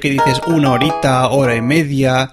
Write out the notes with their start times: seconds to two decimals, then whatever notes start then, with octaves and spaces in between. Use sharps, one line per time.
0.18 G#3 A#4
0.42 A#4
0.50 C3
0.66 G4
0.82 E3
0.90 G#4
1.13 G#3
1.44 E3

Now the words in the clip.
que dices una horita, hora y media